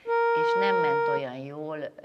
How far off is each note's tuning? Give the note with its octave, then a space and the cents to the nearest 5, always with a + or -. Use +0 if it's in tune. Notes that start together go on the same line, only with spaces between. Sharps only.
A#4 +0